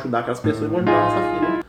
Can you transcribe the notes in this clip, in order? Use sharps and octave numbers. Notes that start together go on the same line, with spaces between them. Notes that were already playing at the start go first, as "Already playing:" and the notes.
A2
D#4 F4 G#4
E4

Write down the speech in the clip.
ajudar aquelas pessoas e vamos ajudar a nossa filha,